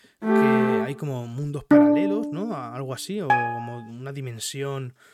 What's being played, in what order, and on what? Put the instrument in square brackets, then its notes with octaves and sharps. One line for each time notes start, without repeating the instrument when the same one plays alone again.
[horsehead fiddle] A3 G4
[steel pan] D4
G#5